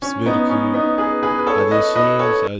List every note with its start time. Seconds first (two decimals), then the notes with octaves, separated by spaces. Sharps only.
0.02 C#4
0.26 B3 D#4
0.49 C#4
0.74 B3 D#4
0.98 G#4 B4
1.23 G#4 B4
1.39 B4
1.47 A4 C#5
1.71 B4 D#5
1.96 B4 D#5
2.19 A4 C#5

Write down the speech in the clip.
perceber que há dias sim,